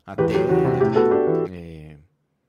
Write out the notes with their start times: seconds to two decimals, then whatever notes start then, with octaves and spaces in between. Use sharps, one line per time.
0.18 E2 G4 B4
0.34 F#3 G4
0.49 E2 F#4
0.65 C3 F#4
0.81 A2 G4
0.96 B3 F#4 A4
1.11 D4 G4
1.27 E3